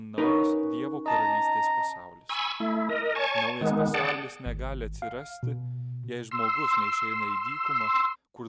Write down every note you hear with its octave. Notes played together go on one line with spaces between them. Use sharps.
C#4 D#4 F#4 A#4 B4
D#5 A5 A#5
G#5 B5 C#6 E6
A3 E4
A#4 D#5
C#5 G#5 A5 C#6
D#3 G#3 B3
G#4 D5 F#5 G5 A5
G#1
F5
B2
C6 E6